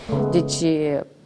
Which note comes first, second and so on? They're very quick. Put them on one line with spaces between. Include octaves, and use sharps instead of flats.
A3 C#3 B3 G#3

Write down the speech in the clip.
Deci,